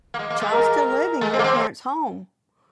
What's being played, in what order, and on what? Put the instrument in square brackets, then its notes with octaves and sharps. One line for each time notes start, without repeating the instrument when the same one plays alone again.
[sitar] A#3
G#3
A#3
G#3
[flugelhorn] A#4
[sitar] G#3
C4
A#3
C4